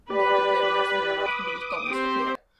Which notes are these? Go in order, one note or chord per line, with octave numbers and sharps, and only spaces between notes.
G4 B4 D5
D6 D#6
C4 G4 C5